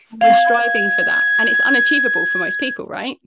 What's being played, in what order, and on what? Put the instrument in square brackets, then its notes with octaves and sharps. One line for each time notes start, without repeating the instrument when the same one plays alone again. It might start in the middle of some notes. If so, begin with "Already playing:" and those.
[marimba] F5 [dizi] G#6